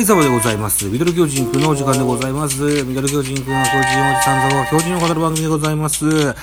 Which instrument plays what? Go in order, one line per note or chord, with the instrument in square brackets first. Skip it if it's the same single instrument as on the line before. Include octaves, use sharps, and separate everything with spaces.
[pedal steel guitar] E4
[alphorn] F4
C#3
[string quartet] D5 G5 A#5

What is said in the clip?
はい、ザボでございます。ミドル巨人くんのお時間でございます。ミドル巨人くんは巨人おじさんザボは巨人を語る番組でございます。